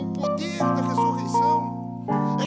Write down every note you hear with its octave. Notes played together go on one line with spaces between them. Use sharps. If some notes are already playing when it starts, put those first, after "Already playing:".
Already playing: G#2 F3 C4
D5
A#2 F3 C4 D5
A#4
A#4
D3 G3 A#3 D4 G#4